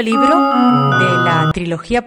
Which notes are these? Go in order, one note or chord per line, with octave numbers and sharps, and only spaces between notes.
C#4 D#6
C#4
B3 E6
C#3
B2 F#6
D#3